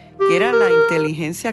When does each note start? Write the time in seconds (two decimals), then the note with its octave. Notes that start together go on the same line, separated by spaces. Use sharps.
0.20 G4
0.52 A#4
0.69 A#4